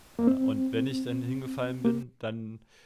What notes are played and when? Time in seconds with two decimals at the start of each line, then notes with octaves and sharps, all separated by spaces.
0.19 A#3
0.27 C4
1.84 A#3